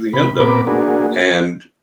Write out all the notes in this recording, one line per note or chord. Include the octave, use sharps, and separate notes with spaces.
C3 B5
A#2 B3 C4 A#4 B5 D6
A#3 D4 F#4 G#4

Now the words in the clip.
the end of it. And